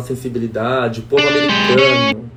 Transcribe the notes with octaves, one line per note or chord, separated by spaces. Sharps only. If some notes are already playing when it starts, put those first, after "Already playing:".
D4
G#3 G4
C#4 C#5